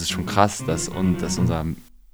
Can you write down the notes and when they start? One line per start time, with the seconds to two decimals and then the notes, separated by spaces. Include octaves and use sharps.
0.10 F#2 F#3
0.26 G#2 G#3
0.59 C3 C4
0.69 D#3
0.76 F3
0.92 F#2 F#3
1.03 F#2 F#3
1.14 F3
1.25 F#2 F#3
1.37 A#2 A#3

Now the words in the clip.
ist schon krass, dass, und, dass unser,